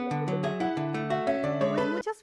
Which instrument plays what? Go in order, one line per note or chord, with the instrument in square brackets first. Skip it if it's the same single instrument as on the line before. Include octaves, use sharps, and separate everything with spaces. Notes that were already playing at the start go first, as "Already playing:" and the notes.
Already playing: [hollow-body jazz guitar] B3 [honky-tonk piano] F#5
[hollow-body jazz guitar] D3
F#3
[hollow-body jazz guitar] G#4 [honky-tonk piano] E5
[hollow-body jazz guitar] E4 [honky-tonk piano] F#5
[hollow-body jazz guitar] D3
A3
[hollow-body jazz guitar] F#4 [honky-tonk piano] E5
[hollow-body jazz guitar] C#4 [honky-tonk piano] E5
[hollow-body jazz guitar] D3 [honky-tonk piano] D5
[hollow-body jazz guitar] G#3 [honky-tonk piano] C#5
[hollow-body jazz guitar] A4 [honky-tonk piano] B4